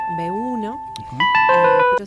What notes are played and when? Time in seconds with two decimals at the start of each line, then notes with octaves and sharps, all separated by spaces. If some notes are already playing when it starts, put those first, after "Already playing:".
Already playing: A5
1.20 B5
1.35 A5
1.49 C5
1.64 B4
1.79 B4